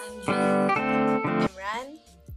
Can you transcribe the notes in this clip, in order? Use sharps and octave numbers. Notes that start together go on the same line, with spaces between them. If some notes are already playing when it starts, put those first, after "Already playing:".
Already playing: B4
D3 G3 B3
G4
D3 A3 C4 A4
D3 F3 A3 C4